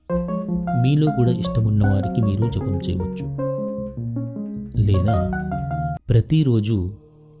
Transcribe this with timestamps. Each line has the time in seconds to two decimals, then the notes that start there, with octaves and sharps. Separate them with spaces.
0.10 F3 C5
0.28 G#3 C#5
0.48 F3
0.67 C2 F5
0.87 C3
1.07 G#3 F5
1.26 F3
1.45 C2 C#5
1.64 C3
1.83 C4 F#5
2.03 F#3 F5
2.22 C#2 C#5
2.42 C#3 A#4
2.61 C4 G#4
2.81 F#3
3.00 C#2 A#4
3.20 C#3
3.38 C#4 C5
3.58 G#3
3.78 C2
3.97 A#2
4.16 C#4
4.36 G#3
4.56 C2
4.74 A#2
4.94 D#2 C#5
5.08 F5
5.13 F#3 D#5
5.33 D#2 F#5
5.52 C#3 F5
5.71 D#2 F5